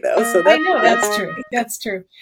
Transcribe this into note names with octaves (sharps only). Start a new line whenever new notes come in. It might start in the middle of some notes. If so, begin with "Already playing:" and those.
A#3 D#5
A#3
G#3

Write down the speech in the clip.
though. So I know fun. that's true. That's true.